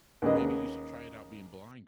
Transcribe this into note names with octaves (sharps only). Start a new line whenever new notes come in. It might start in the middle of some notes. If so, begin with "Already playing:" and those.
D#2 C#4 G#4 B4 D#5